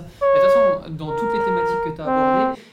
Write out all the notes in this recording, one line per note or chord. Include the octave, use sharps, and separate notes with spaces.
C#5
A#4
C4